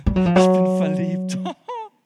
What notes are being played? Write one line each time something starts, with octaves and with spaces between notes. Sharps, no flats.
G3
F#3
F3
F#3